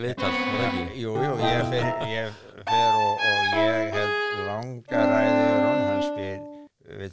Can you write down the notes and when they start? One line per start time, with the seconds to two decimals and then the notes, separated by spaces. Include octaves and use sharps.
0.18 B3 C4 B4 C#5 F#5
1.15 D3 G4
1.39 B2 E4 F4 A4 D#5 G5
1.83 E5 A#5
2.67 A5
3.20 G#5
3.55 E4
3.93 G#4
4.91 C4 D4